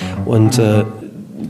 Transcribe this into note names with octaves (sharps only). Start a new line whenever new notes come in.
F#2
G2
A2
C3
B2
A2